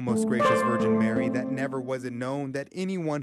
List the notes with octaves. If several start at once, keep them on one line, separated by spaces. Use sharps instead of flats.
A3
D5
A3 C5
A3
C4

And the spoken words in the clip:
most gracious Virgin Mary, that never was it known that anyone